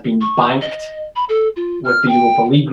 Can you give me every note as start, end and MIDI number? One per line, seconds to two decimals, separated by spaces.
0.21 0.47 85
0.61 1.03 75
1.15 1.24 83
1.29 1.48 69
1.56 1.79 65
1.84 2.08 89
2.08 2.41 79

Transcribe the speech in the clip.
been banked with the Europa League